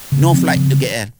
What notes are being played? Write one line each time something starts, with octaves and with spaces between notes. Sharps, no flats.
C#3
F3 C4
C#3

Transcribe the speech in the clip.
no flight to KL.